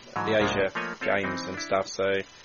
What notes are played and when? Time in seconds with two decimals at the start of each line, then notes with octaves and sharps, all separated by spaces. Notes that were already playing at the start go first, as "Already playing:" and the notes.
0.16 G#2 D3 E3 F#3
0.40 C2 G#2 F3 G#3 A#3 D4
0.75 F3 A3 A#3 C#5 D#5 G#5
1.01 C4 F4 A4 C#5
1.23 E3 C4 D#4
1.54 D4 E4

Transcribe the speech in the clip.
the Asia games and stuff. So